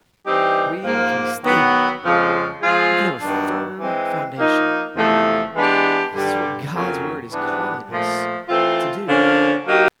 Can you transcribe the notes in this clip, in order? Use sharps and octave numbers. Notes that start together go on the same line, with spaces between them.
E3 G3 C4 D#4 G4
G#2 F3 A#3
D#3 F#3 B3
F2 C#3 F3 G#3
F3 G#3 C4 F4 G#4
G2 D#3 F#3 B3 D4
E3 G#3 C4
F3 A#3 D#4
E2 C3 F3 A3
E3 G#3 B3 D4 G4
G2 D3 G3
F2 C#3 F#3 A#3 C#4
G#2 E3 G3 B3 D4
A#2 F3 A3
E3 A3 C4 F4
D3 F3 A#3 C#4
F#3 A#3 D#4 G4